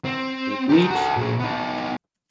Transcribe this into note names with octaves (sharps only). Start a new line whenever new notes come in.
C4
G4 A#4
F#4 A4
A#2 G#4
B3 D#4